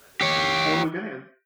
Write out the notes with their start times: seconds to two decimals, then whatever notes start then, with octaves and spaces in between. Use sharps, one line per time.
0.21 G4 C#5